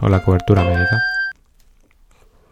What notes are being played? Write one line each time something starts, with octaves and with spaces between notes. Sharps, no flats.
F5
F4 C5 C#5
F#5 G6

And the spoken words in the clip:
o la cobertura médica.